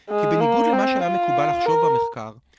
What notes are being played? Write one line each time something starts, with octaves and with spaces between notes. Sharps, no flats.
G#3
A#3
C4
F4
A#4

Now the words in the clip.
כי בניגוד למה שהיה מקובל לחשוב במחקר,